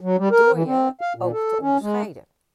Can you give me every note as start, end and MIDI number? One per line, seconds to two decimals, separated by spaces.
0.01 0.16 54
0.18 0.29 55
0.31 0.51 70
0.54 0.63 52
0.66 0.89 60
1.01 1.13 77
1.16 1.31 46
1.32 1.58 69
1.61 1.78 61
1.82 2.02 56